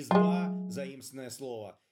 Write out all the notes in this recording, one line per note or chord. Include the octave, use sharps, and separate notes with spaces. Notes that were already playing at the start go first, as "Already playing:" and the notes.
F#3 G#3 F4